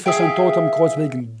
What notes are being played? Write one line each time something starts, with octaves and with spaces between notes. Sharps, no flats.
G#4 E5 F5 G5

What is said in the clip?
für sein Tod am Kreuz wegen